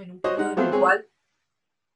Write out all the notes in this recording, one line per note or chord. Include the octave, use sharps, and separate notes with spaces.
F#4 C5 C#5 D#5
G#3 D#4 F#5
F#3 A3 B3 C4 F4 C5
G#3 C4 G#4 C#5